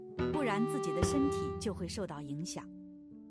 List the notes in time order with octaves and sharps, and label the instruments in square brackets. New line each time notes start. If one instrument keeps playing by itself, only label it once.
[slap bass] E2 [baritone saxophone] B2
[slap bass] D#3 [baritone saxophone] G4
[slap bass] E2 G2 F3